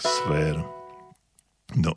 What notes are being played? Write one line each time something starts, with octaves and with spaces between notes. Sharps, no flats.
F#4 B4 E5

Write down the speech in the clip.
sfér, do